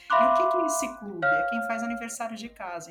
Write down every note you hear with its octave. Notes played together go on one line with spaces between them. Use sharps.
E5 F5 B5 C6 D6 F#6
C#5 F5 F6